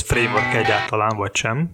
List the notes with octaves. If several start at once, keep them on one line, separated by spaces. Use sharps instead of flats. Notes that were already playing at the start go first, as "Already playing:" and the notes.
B2
G5 B6 C#7
E4 F#4 G5